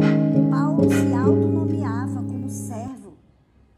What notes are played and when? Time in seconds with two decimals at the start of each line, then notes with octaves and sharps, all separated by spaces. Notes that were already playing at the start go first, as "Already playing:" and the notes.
Already playing: D#3 G#3 C#4
0.34 D#3 G#3 C#4
0.78 G#2 G3 C#4 G#4
1.23 G#2 G3 C#4 G#4